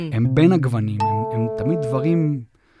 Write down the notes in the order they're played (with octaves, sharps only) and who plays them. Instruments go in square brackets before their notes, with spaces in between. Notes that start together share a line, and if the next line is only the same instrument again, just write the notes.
[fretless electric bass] C3
[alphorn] A3 [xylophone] A5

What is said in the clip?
הם בין הגוונים, הם, הם תמיד דברים